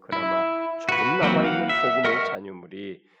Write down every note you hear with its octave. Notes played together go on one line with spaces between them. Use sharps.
E4
F#4 B4
E3 F#3 A#3 C4
F5 F#5
E5
A#4 D#5 F#5 C#6 F6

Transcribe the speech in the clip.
그나마 조금 남아 있는 복음의 잔유물이